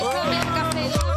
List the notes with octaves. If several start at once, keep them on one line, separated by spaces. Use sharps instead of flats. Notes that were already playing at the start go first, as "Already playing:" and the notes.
E2 B2